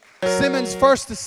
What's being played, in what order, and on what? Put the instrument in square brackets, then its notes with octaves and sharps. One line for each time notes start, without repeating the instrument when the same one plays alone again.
[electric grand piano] F#3 A#4 [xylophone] C#5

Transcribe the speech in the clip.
Simmons First,